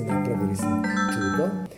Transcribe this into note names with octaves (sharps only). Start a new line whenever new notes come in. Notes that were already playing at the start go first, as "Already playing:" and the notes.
Already playing: D3 C7
G3 D4
F#3
A3 D4
G3 G6 B6
A6
E6 G6
D4 E6 G6
E6 G6
F#3